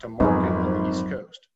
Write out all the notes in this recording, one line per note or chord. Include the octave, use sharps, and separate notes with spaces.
G#1 F2 F#3 B3 D#4 G#4